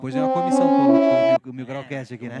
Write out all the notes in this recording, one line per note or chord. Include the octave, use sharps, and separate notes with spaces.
C4
C#4
E4